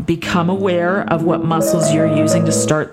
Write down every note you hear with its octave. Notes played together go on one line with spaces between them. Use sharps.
G#2
G#2
A3
E3
G#3
C#5
D#5
A2 E5
D#5
A2 D#5
C#5
G#3 B4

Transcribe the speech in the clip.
become aware of what muscles you're using to start